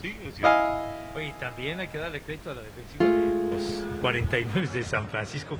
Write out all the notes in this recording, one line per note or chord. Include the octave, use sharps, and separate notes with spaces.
E4 D#5 F5 G#5
G#3 A3 F4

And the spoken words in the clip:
Sí, es cierto. Oye, también hay que darle crédito a la defensiva de los 49 de San Francisco,